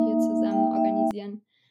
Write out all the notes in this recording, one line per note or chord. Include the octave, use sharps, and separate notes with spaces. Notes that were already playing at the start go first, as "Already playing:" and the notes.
Already playing: A#3 D#4 E5
G5
E5